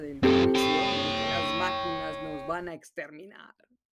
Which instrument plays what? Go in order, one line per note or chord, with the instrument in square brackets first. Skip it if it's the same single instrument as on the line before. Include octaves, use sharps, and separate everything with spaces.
[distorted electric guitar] F#2 F4 [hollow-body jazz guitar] C4 G4 A4
[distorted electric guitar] C#5 G5